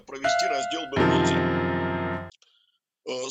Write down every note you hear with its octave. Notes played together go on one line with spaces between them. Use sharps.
E5 F5 F#6
F#2 C3 D#3 F3